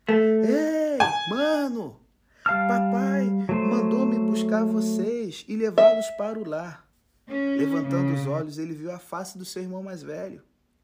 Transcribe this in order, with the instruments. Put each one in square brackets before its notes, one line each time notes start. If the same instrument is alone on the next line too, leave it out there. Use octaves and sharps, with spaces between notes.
[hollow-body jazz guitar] A3
[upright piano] G#5
[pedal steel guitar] G3 F5 A5 F6
F#3 A3 C5
[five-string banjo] E5
[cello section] C#4
C#3